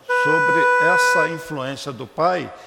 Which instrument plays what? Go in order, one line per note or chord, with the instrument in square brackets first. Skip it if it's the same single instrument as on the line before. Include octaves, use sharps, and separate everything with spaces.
[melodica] B4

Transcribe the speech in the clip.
sobre essa influência do pai